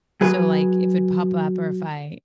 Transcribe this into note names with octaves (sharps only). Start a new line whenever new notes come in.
F#3 G#4 B4